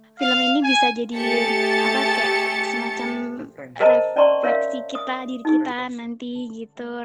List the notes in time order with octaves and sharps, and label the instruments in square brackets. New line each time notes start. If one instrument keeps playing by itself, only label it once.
[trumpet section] F5
G#5
[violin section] A3 G4 G#4 A5 A6 C#7
[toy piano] G#4 A#4 C5 D#5 A5 A#5
C#4 D5 A5 A#5 C6 C#6
A#4 C#5 E5 F5
D#6
D#4 G#4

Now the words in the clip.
film ini bisa jadi apa kayak semacam refleksi kita diri kita nanti gitu.